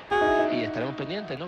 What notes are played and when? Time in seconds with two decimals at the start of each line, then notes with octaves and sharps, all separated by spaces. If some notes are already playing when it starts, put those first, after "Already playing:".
0.11 F#4 G#4
0.21 D#4
0.25 E4
0.39 D#4